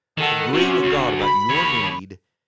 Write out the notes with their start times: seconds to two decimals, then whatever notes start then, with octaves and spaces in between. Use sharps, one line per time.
0.18 D#3 A4 F#5
0.54 C3 C#4 F#4
0.83 D2
1.19 B5
1.49 D#2 C#5